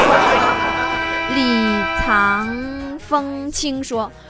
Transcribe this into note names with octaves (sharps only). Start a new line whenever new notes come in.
E4 G5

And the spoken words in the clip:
李藏风清说，